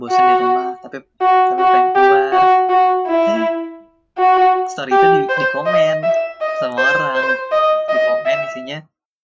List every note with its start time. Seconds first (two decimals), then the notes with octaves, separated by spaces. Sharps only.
0.09 F#4
1.21 F#4
1.58 F#4
1.95 G4
2.32 F#4
2.69 F#4
3.06 E4
4.17 F#4
4.91 G4
5.29 C5
5.66 D#5
6.03 E5
6.40 D#5
6.77 C5
7.14 C5
7.51 D#5
7.88 D#5
8.25 E5